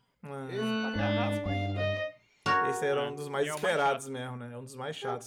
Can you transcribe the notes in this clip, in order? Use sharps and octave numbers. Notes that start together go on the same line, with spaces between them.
A3 F#6
G#2 D4
G2 F5
D#5
F#4 A#4 C#5